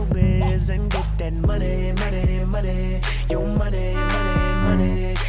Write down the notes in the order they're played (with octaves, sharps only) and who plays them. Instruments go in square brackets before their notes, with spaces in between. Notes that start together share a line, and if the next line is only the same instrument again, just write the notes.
[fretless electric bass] D#2 G#2 C#3 G3
[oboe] D4
[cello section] F#2